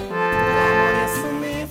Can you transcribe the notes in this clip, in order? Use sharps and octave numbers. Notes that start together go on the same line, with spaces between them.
F3 A4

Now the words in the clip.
tu amor es mi